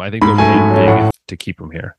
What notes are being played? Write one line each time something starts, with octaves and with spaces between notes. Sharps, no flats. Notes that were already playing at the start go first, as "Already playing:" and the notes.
G#2 B5
F#3 A3 C#4 G#5
G#2
F#3 A3 C#4
A2 F#5